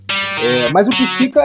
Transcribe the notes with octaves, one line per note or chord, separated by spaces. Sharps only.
G3
D#3
F#3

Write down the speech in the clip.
É, mas o que fica